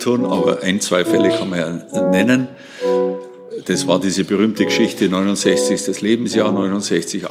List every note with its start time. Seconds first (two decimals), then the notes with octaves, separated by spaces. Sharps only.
0.17 F#3 C#4 F#4 B4
1.05 A#2 A#3 E4
1.92 F#3 A#3 C#4
2.81 F#3 C#4 F#4 B4
3.69 C#3 F#3 C#4
4.56 A#2 F#3 C#4 G#4 B4
5.44 G#3 C#4 F#4 B4
6.31 A#2 F#3 A#3 C#4 F#4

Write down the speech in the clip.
tun, aber ein, zwei Fälle kann man ja nennen. Das war diese berühmte Geschichte 69. das Lebensjahr, 69